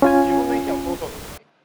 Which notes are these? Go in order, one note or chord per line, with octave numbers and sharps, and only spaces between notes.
C#4 F4 G#5